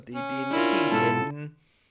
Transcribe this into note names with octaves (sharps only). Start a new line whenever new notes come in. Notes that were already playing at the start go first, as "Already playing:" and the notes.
C#4
D4 E4 F4 A#4
G#2 B2 G#3 A4